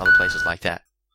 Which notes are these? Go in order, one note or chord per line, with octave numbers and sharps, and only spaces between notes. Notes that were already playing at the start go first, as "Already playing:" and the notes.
F#6